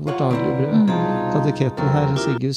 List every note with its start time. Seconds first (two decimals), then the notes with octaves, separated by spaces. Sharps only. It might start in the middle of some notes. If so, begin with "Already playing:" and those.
0.07 F4 C#5 F#5
0.30 D3 C4 E4 B4 D5 A#5
0.88 C2 B2 C4 D#4 F4 G#4 A5
1.77 E2 C#3 F#3 C4 A4 A#4
2.16 E4 F4 G4 A#4 E5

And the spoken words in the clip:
vårt daglige brød. Kateketen her, Sigurd,